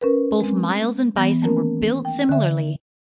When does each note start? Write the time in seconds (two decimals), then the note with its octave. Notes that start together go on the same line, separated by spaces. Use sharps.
0.01 C#4 A#4 B4
0.41 G#3 C4
1.17 E3 B3 A#6
1.41 D#3 A3 A#3 C#4 A#4
2.05 G5
2.29 D3 E5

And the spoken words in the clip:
Both Miles and Bison were built similarly